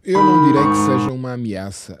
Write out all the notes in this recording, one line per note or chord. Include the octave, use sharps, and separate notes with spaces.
D#3 B5
G#2 C#6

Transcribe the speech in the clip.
Eu não direi que seja uma ameaça.